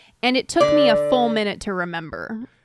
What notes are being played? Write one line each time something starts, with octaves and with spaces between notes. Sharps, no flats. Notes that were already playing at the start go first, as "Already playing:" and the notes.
D3 D5